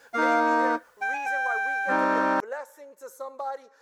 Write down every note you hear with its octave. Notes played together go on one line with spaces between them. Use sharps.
A#3 D#4 F5
G5
G#5
G5
G3 C4 D#4